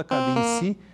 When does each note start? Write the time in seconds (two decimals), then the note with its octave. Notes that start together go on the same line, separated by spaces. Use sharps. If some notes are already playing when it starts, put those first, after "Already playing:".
0.11 C4
0.36 A#3